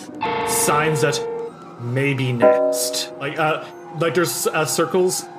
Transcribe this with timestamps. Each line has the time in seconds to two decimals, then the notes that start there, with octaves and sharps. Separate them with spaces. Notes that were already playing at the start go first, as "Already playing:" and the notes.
0.23 A4 A#4 E5 F5 A5
2.42 C#4 F#4 B4 D5 D#5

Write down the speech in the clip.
Signs that maybe next. Like, uh, like there's uh, circles